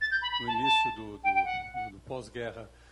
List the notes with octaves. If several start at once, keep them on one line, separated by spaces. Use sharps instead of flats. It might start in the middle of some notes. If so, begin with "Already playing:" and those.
A6
G6
B5
B5
A5
A5
G5
G5
F#5
F#5